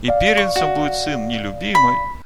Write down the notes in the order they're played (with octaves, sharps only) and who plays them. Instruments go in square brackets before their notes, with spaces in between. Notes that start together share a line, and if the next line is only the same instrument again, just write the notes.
[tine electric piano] D5 F5
[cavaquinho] C#6
F#4
B5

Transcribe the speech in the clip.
и первенцем будет сын нелюбимой,